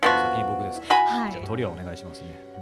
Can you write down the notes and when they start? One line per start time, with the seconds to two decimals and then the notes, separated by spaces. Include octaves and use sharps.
0.03 F3 B3 F#4
0.90 F#4 G#5 B5